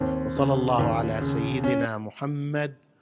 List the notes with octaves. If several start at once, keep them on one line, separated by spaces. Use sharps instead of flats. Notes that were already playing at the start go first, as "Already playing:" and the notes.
Already playing: D#2 C4
C#3
D#2
C#3
C#4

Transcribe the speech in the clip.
وصلى الله على سيدنا محمد